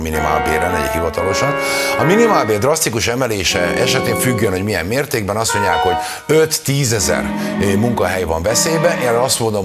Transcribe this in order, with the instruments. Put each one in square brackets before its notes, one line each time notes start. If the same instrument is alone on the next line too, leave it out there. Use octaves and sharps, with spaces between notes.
[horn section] F3 A#3 B3 F#4 F5 F#5
A3
C#3 F3 G3 C#5
C#3 D#4
[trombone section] G2 C3 F3 [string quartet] F#5 C#6
[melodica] A#4 B4
[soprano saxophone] F#5
[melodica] D#4
[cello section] B2 E3 G#3 D4 D#4 F#4
E3 G3 D#4 A4 C#5 D5